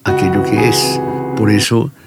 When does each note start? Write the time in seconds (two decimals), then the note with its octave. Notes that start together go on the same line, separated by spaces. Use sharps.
0.07 C#2 F#4
0.32 C3 E3
0.57 C#2 G#4
0.82 C3 E3
1.08 C#2
1.32 C3 E3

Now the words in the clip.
aquello que es. Por eso